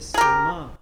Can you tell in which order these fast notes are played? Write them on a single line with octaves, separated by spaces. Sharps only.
G#4 A#4 G4